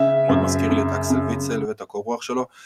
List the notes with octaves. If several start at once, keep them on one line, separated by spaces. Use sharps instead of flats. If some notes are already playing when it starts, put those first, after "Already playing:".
Already playing: C#3 E5
F#2
C#3
C#3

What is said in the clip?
מאוד מזכיר לי את אקסל ויצל ואת הקור רוח שלו,